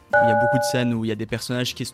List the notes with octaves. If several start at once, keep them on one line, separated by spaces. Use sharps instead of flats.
D5 G#5 F#6